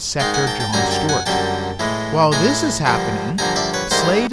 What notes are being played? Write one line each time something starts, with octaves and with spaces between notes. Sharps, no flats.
G#2 D#3 G#3 F5 G5
F#5 G#5
G5 A5
G5 A5
F#2 D3 G3 A#3 G#5 A#5
G5 A5
F#5 G#5
F#2 D3 G3 A#3 G5 A5
A2 E3 G#3
A2 E3 G#3 G#5 A#5
G2 D3 F3 A#3
G2 D3 F3 A#3 G#5 A#5
D5 E5
B4 C#5
G#2 E3 G3 A#3 A#4 C5